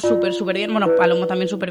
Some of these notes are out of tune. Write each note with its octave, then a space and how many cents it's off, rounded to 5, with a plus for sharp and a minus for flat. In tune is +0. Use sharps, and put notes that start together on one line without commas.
F4 +0 D5 +25
E4 +0 B4 +5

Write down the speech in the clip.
súper, súper bien. Bueno, Palomo también súper